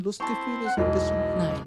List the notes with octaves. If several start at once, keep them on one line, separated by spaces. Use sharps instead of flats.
C4 E4 A5 C#6
F#5
E1 B1 E2 D#5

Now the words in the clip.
Lustgefühle, so ein bisschen, Nein. macht